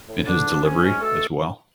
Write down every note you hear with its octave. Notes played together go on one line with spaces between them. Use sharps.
A2
E2 D3 D4
E2
G#2 C#4
G#2 C#4
B2 A3 A4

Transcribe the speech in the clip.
in his delivery as well.